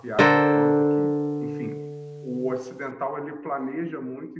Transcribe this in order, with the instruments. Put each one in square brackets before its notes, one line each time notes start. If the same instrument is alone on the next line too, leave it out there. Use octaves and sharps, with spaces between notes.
[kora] D3 A4 A#4 C5